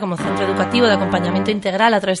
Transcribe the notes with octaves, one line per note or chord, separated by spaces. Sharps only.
D2 G2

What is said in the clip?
como centro educativo de acompañamiento integral a través